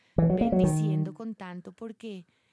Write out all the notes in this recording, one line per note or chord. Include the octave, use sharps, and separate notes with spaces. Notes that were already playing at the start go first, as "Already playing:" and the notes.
E3
F#3
A#3
F#3
D#3